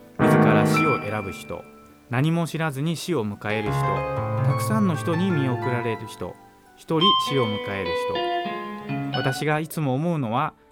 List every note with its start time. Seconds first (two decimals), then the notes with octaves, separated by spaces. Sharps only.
0.19 G#2 B2 D#3 A3
0.74 E6 D7
3.49 G#4
3.66 C#2
3.83 C5
3.96 D#5
4.16 A2
4.37 C3
4.50 C#6
4.94 G4
5.13 A5
5.30 F4
5.62 B5
7.01 C6
7.27 B3
7.86 B4
8.15 F4
8.46 G#3
8.89 C#3
9.14 F#5